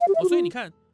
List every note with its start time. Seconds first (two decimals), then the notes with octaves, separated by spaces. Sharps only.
0.01 F5
0.08 G4
0.15 E5
0.22 F#4
0.30 F4